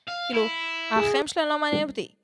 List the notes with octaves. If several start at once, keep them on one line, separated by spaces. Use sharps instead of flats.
F5
E4
G#4